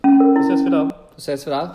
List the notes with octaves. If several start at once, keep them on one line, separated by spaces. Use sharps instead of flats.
C#4
A#4
E4
C#4
C#4